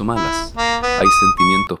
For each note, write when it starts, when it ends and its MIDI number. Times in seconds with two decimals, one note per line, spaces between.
0.16 0.41 64
0.57 0.77 58
0.83 0.99 59
1.05 1.30 87
1.39 1.63 85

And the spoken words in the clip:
o malas. Hay sentimientos